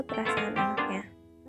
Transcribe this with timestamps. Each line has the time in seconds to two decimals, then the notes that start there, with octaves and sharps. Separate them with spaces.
0.09 A3 G5
0.25 A3 B3 E4 F4
0.37 B3 D5 D#5 F5 F#5 G#5
0.56 G3 C4 G4
0.77 G3 A#3 B3 D4 F4 G#4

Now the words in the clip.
perasaan anaknya.